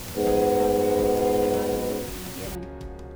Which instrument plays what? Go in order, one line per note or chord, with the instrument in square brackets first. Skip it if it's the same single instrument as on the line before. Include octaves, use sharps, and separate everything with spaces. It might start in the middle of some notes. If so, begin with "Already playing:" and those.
[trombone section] G#2 B3